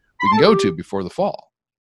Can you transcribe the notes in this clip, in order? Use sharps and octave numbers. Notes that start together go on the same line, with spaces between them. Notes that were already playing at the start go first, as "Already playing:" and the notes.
B5
C6
A5
A4
G4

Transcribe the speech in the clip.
we can go to before the fall.